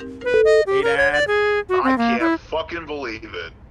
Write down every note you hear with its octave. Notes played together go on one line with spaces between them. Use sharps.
B4
D#5
G4
A#4
C#5
D5
G#4
F#4
C4
A#3
E4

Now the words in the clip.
Hey, Dad. I can't fucking believe it.